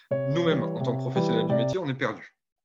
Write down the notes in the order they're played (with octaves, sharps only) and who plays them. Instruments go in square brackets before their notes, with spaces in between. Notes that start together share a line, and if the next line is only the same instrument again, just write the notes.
[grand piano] C3 C#5
E3
G3
C3
E3 G3
C3 D5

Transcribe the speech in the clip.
Nous-mêmes, en tant que professionnels du métier, on est perdus